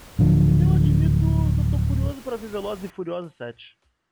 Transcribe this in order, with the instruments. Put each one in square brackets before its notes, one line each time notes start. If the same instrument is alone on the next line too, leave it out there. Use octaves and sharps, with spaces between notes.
[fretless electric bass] D1 D3 F3